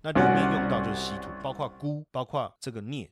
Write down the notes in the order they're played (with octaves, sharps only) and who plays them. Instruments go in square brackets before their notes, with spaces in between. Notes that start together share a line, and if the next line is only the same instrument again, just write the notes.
[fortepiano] C2 C#4 F#4 F#5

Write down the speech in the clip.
那里面用到就是稀土，包括钴，包括这个镍。